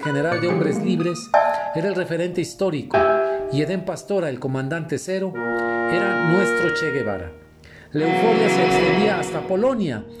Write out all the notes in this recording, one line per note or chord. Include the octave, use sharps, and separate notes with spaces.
B4 F#6
A#2 D5 C#7
D3 F#3 G#3 A#3 G4 G#4
G#3 A#3
D#6
D5 E5 G#5 A5
G4 E5 G#5
A#2 A#4
C#3 E3 F#3 A#3 B3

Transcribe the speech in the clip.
general de hombres libres, era el referente histórico, y Edén Pastora, el comandante cero, era nuestro Che Guevara. La euforia se extendía hasta Polonia,